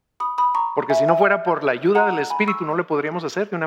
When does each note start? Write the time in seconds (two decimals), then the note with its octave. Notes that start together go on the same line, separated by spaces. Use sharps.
0.20 B5 D#6
0.38 B5 D#6
0.55 A#5 C#6
0.90 E5 G#5
1.08 E5 G#5
1.95 F#5 A#5
2.30 G#5 B5
2.48 C#6 E6